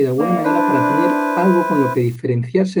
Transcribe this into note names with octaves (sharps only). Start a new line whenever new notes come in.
D2 A#3
D4 E4 B4 C5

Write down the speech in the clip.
de alguna manera para tener algo con lo que diferenciarse